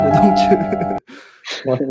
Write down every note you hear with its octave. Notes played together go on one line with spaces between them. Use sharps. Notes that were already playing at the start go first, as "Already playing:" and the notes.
Already playing: G2 G3 E5 G5
F5 G#5
F5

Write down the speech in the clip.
donc.